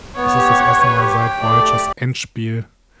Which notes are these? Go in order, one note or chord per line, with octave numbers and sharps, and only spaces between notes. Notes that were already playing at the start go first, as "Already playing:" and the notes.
B3 C#5
G4
F#5
B4
G4
G5
A3 D5
G4